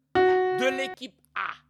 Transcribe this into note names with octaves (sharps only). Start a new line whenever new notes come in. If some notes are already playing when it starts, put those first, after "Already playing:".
F#4